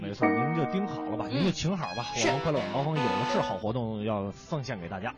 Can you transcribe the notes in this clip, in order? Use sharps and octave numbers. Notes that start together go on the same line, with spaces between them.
A#3 D#4 F#5 D6 A#6 C#7
G#5
E3 G4 F5 A#5
F2 D#5
F3 B3 G#4 A5
C#5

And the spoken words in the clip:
没错，您就盯好了吧，嗯您就请好吧。是我们快乐晚高峰有的是好活动要奉献给大家。